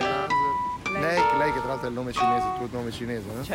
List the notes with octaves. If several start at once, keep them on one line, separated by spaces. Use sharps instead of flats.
G4 D5 E5
B5
D6
A4 A#4 D5
F#4 D5 C#6 D#6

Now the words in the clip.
nel laser. Lei- Lei, lei che tra l'altro è il nome cinese, il tuo nome cinese, no?